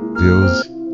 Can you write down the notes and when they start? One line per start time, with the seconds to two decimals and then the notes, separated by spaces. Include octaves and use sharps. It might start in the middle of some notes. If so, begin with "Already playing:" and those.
Already playing: G#3 A#3
0.15 A#3 F6
0.29 A#3
0.42 C4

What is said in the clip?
Deus